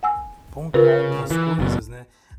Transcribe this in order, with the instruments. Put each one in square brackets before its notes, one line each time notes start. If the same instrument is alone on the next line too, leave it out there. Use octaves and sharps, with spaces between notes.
[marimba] F#5 G#5 E6
[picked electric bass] C#3 [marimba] F4 A#4 B4
[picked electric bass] E3
F#1 B2